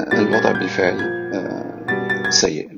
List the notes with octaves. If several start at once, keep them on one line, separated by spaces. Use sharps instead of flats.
A#2 G3 A6
G#6
G6
A#2 F3 G#6
B2 G3 A6
A6
G#6